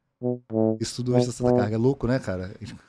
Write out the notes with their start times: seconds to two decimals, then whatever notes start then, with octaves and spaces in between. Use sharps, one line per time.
0.23 B2
0.52 A2
1.12 B2
1.42 B2